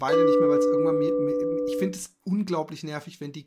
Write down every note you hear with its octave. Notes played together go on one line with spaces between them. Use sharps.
D4 B4